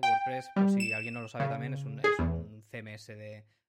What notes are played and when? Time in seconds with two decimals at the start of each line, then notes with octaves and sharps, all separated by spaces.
0.03 G5
0.56 G3
0.80 E7
1.40 C#3
2.04 G#4
2.19 E2